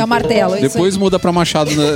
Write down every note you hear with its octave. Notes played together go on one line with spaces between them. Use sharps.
C#3
D#3
A3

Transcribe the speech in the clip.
É o martelo, isso Depois aí. muda pra machado, né?